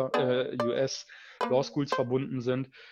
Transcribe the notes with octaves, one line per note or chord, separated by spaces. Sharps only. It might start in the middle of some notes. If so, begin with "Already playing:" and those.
B3 D4 G#4
D5
A#3 B4
C5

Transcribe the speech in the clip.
äh, US Law Schools verbunden sind,